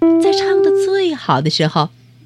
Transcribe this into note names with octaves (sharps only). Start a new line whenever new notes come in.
E4
G4